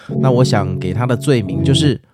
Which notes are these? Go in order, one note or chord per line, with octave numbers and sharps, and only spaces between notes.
C#3 F#3 A3
F#2 C#3 E3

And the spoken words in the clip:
那我想给他的罪名就是。